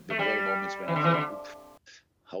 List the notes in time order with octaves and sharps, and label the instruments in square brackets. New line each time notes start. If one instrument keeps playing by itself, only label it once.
[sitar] A3
G3
E3
D3
E3
D3